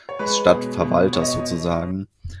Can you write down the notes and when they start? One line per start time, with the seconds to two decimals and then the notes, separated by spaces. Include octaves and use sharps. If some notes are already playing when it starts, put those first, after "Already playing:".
0.09 C#5
0.19 G#3 B4
0.51 B2
0.82 B2
1.13 B2 C#5
1.22 D#5